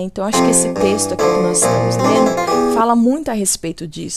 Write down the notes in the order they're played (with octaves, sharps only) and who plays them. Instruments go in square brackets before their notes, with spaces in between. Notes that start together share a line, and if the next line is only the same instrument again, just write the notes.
[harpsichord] F2 C3 F3 C4
G2 E3
D2 D3 F3 E4
C2 A#2 F3 E4
C4
F2 C3 E3 D4
C4
E4
F4
E2 E3 G4